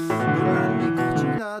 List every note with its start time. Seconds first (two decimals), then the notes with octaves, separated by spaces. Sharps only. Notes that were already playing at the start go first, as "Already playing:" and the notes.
Already playing: E3
0.10 A2
0.20 B2
0.27 D3
0.36 E3
0.45 F#3
0.80 E3
0.98 B2
1.15 D3